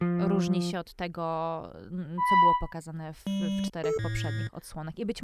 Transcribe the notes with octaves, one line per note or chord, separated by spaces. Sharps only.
F3
B5
G3
A4
A2